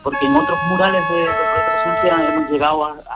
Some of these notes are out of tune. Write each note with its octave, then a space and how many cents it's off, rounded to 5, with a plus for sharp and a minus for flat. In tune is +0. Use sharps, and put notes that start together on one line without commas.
C#5 +0 G#5 +40
A4 +0 E5 -10